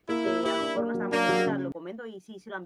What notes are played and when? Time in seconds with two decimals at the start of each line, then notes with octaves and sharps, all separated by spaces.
0.08 A#3 E4
0.26 A#3
0.43 E4 G4
0.60 D4
0.77 A#3
0.94 F#3
1.11 A#3 D4
1.29 F#3
1.46 C#3